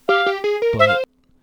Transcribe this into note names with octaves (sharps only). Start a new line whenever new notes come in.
G4 F5
G4
G#4
A#4
C5 E5
F5